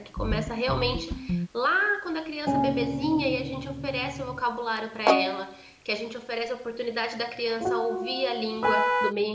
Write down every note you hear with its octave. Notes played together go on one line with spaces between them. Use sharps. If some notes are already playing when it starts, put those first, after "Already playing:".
G1
D#3
C4
E1
E4
C4
F3
D2 A#2 C#3 C4 C#4 G#5
C#4 F#4 D#5
F4 F#4
B4 G#5 E6